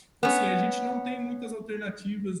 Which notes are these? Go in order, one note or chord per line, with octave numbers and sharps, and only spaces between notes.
B3 C#4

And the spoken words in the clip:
Então, assim, a gente não tem muitas alternativas